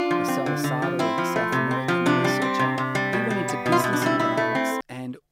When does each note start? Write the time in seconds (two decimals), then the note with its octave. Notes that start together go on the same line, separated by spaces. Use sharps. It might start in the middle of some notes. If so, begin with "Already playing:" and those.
Already playing: D4 F4
0.11 F3
0.28 C4
0.46 D3
0.64 D3
0.82 F3
0.99 C4 E4
1.18 F3
1.36 A3
1.52 C3
1.71 C4
1.88 F3
2.06 C3 D4
2.24 G3
2.42 C4
2.59 C3
2.78 C3
2.95 G3
3.13 B2
3.30 G3
3.49 B3
3.66 B2
3.72 F4
3.80 B2 E4
3.93 D4
4.02 G3 E4
4.19 B2 E4
4.37 A3
4.55 C4